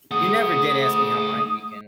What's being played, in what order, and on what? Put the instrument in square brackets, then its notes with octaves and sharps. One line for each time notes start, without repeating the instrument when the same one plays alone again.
[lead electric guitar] A3 F#5 [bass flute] G#4 [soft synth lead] D#6